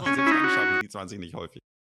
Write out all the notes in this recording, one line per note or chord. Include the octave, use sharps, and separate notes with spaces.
C#4
C#4
E4
D#4
F#4